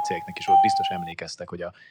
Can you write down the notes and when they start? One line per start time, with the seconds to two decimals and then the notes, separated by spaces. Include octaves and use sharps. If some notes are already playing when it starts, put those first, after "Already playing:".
Already playing: G#5
0.48 G5